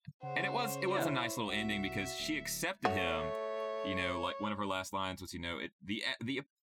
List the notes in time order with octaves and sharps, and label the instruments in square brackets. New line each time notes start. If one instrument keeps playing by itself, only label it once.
[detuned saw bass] C#3 [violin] C5 C#5 [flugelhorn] F#5
[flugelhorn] E4
[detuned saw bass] C2 [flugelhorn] F#4 [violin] E5
[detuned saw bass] D1
[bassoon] A3 [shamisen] F#4 [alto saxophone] C#5